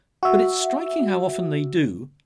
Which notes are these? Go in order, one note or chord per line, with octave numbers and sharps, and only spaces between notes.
F#4 E5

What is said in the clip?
but it's striking how often they do